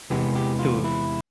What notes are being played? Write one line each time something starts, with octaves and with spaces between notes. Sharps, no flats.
E2 C3 E3 G#3 B3 G4
G4
F4
E4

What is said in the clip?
to